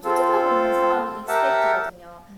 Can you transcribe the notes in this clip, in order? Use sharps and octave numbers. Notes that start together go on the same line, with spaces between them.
C4 F4 A4
G4 A#4 E5 F#5 A5